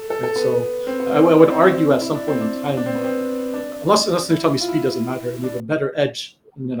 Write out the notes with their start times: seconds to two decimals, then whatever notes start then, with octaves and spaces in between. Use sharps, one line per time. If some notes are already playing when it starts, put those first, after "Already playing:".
Already playing: A4
0.10 A4
0.23 A4
0.36 B3
0.87 C4
1.00 B3
1.12 C4
1.25 E4
1.38 D4
1.50 C4
1.64 C4
2.01 E4
2.14 D4
2.28 C4
2.41 D4
2.77 D4
2.86 C4
2.95 B3
3.04 C4
3.54 D4
4.29 E4
4.61 F4
4.68 E4
5.43 D4